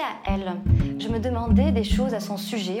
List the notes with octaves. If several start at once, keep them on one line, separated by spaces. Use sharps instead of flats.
G3
E2 A2
C#3 A3
F2
E2 G3
F3 G#3